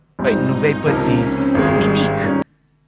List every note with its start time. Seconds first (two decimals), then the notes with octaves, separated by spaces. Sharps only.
0.19 A#1 G#2 G3 C4 D#4
0.87 C#2 C3 F3 A#3 C#4
1.21 C4
1.55 G#1 G#2 D#3 G3 G#3
2.24 D#3 A#3 C#4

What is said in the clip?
păi nu vei păți nimic.